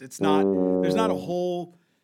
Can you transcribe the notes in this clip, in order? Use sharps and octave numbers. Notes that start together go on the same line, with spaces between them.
G2
F#2